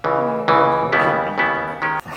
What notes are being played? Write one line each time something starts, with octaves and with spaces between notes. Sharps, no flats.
C#2 C#3 E3
C#2 C#3 E3
D#2 C#3 G3 B3 E4
D#2 C#3 G3 B3 E4
D#3 G#3 C#4 G4